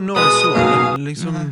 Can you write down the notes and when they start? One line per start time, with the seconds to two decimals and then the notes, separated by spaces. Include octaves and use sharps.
0.16 B2 G#3 B3 D#6
0.55 B1 F#3 A#3 F#4 F5 G#5 D#6